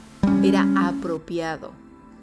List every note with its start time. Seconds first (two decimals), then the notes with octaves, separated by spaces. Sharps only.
0.23 G3 C#4